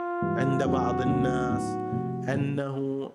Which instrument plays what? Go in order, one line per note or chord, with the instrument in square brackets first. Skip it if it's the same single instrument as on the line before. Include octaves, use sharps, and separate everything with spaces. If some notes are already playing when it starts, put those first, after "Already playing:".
Already playing: [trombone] F4
[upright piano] G#2 E3 G3
[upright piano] F2 D3 G3 C4 [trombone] F#4
[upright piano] D2 D3 F#3 A#3 C#4
A2 F#3 B3 D#4
C3 F3 A3
A#2 G3 B3